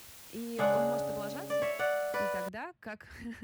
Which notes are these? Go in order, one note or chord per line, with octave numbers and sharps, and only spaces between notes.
C#3 G#3 D4 D5 F#5
D5
C#5 E5
D5 F#5
B4 D5